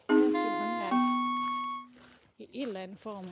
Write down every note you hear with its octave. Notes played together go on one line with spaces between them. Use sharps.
C4 D#4 G#4
F4
B3 C#6